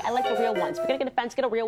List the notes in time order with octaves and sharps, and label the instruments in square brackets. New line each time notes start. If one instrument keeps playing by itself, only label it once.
[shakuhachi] F#5
G5
[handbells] G#4 C5 E5
[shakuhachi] F#5
[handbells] F4 [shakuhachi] D#5
[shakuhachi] E5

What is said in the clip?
I like the real ones. If you're gonna get a fence, get a real